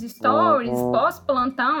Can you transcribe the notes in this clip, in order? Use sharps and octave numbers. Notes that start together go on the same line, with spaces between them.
A2
B2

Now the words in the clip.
stories, pós-plantão,